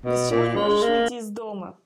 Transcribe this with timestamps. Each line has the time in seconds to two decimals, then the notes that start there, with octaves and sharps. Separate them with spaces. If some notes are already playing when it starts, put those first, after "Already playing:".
0.05 B2
0.31 A#2
0.56 G#3
0.83 A#3